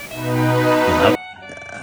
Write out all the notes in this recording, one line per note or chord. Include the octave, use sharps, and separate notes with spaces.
B2 D#4 B4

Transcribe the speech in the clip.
まあ